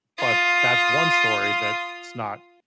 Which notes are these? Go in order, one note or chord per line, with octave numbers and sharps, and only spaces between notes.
F4 D#6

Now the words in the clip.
but that's one story that's not